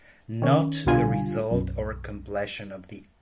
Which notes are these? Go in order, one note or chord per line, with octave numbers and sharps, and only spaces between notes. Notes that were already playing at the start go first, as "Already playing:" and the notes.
D#3 C#4
C2 B2 D3 G3 F4 G#5
B1 F#2